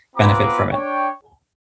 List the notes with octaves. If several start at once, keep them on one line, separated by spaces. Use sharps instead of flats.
B3 C4 F4 B4 A#5 D6
D4 C#5 G5